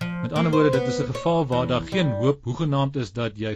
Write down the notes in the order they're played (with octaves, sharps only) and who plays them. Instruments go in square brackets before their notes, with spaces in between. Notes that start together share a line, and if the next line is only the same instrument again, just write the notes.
[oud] F3
A#3
C5
B3
C#5
E2
G3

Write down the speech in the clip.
Met ander woorde, dit is 'n geval waar daar geen hoop hoegenaamd is dat jy